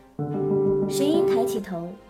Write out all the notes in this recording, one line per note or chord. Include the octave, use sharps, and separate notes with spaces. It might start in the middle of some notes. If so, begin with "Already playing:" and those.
D3
G3
G3
G3
G3
G3